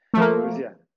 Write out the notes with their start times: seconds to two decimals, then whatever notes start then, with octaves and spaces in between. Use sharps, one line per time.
0.14 A3
0.17 F3
0.20 A#3